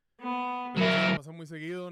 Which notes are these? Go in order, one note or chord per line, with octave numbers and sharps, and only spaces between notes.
B3
F#3 E4 A#4